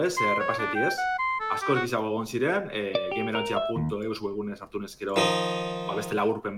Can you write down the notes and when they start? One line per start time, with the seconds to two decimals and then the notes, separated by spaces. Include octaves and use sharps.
0.17 C6
0.40 C#5
0.58 D4
0.75 G5
0.98 F#5
1.18 C6
1.40 A4
1.61 G4
1.75 F#4
2.95 D5
3.11 G4
3.35 A#4
3.56 E5
3.76 D#2
5.16 D#3 F3 D#4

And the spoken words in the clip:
ez? E, repaseti, ez? Askoz gizago egon ziren, e, gamerantzia.eus webgunez hartu nezkero ba, beste laburpen